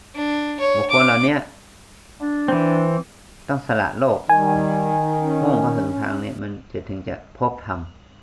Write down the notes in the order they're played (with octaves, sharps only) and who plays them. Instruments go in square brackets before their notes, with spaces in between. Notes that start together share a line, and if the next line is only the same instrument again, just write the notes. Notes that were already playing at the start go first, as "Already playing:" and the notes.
[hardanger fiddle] D4
C#5
D6
[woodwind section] D4
[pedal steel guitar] E3 C4
[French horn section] D#3 [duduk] G3 [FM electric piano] G#5
[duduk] C#4